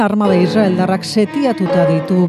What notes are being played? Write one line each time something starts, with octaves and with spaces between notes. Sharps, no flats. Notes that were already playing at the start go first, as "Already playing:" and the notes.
A2 D3 E3 G#4 B4 C5
D#4 E4
D#3 E3 C4 F4 C#5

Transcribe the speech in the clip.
Armada Israeldarrak setiatuta ditu.